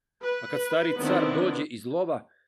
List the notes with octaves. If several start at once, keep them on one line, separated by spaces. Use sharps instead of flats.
B4
D#3 B3 C4 D4 E4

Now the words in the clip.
a kad stari car dođe iz lova,